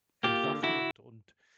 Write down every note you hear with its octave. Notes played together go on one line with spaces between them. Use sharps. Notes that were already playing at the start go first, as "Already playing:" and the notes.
A#3 F4 G4
D3
D3 E4 F#4